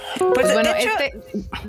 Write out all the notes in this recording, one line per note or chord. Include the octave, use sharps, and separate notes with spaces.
F#4
B4
D#5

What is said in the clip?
Pues, pues bueno, de, hecho, este...